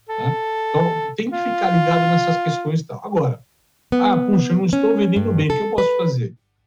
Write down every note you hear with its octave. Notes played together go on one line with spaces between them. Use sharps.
A4
F4
B3
C#4
G2
A4
B4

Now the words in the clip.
tá? Então, tem que ficar ligado nessas questões e tal. Agora, ah, puxa, eu não estou vendendo bem, o que eu posso fazer?